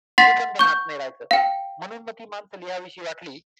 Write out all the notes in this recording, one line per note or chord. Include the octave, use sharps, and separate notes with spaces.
F#5 C6 A6 B6 C7
C#6 G6
F5 G5